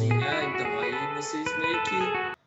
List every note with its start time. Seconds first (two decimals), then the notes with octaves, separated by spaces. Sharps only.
0.11 G#4
0.22 F#4
0.32 E4
0.41 F#4
0.55 F#4
0.65 G#4
0.83 B4
0.92 A4
1.46 B4
1.64 B4
1.74 A4
1.87 A4
2.01 G#4
2.15 F#4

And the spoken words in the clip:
Sim, é, então, aí vocês meio que